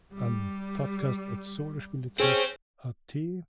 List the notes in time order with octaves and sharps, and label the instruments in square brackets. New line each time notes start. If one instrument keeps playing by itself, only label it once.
[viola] G3
[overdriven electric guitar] C4 [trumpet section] C#4 [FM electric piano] G#4